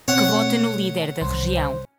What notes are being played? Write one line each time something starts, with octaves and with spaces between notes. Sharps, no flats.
B2 C4 C#5 F#5
A3
C2 C5